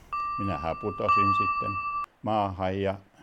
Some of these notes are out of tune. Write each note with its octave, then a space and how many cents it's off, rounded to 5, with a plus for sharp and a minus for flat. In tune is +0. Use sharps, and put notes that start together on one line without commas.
D6 +5
D6 -10